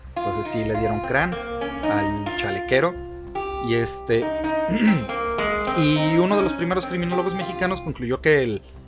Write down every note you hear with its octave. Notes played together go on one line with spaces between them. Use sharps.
F4
D#4
F4
C4
A#3
C#4
D#4
F4
G4
D#4
D#4
C4
A#3
G#3
C4
D#4
D#4
C#4
C4
G4
F4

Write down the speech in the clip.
Entonces sí le dieron crán al chalequero y este y uno de los primeros criminólogos mexicanos concluyó que el